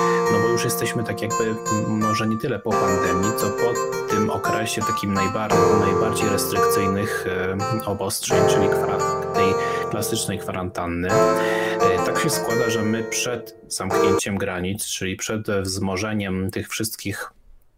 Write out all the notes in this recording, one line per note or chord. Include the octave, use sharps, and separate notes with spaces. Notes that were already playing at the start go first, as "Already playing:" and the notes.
Already playing: A#2 F3 A#3
A#4
C5
C5
D5
C3 G3 A#3
D#5
D5
C5
C5
A#4
C5
A#4
A4
F4
D4
C4
F2 D3 G3 A#3 D#4
C4
A#3
C4
F2 C3 D#3 A3 D#4
D4
A#3
A2 F3 A3 C4
A#3
C4
D4
D#4
A#4
A2 G3 A#3